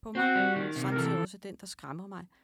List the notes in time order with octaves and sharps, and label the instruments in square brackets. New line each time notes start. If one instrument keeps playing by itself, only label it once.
[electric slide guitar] C4 [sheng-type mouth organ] F#4
[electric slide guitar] G3
D#3
C3
[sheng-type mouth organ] A#4
[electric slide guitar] E3 [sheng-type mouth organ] A4